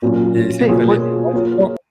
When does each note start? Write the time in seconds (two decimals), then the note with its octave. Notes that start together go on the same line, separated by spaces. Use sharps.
0.02 A#2 F#3 A#3 C#4 F4
0.67 B2 A#3 F4 G#4 C#5
1.33 A#3 F4 A#4 C#5